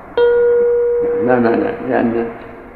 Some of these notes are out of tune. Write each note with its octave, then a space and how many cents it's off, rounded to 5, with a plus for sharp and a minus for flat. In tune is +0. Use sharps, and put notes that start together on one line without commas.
A#4 +45